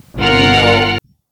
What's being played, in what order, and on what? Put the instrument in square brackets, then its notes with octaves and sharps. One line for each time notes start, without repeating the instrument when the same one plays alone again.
[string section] G1 F4 A#4 F#5 F6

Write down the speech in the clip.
We know